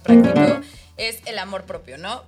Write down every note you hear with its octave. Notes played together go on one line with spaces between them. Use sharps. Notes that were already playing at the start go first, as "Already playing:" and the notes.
F2 A#3
G3 C#4
D3 D4
D2
C#4